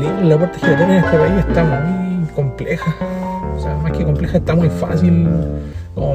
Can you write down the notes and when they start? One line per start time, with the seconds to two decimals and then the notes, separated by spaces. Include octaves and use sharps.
0.04 E4 G4 A#4
0.62 C#2 G#2 C#4 G#6
1.03 C5 E5 F#6
1.47 B2 D3
3.01 F#3
3.43 D2
3.90 D2
4.24 F#1
4.46 A1
4.61 F2
4.89 F#2
5.25 D2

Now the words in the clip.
libres. La puerta giratoria en este país está muy compleja. Sea, más que compleja, está muy fácil como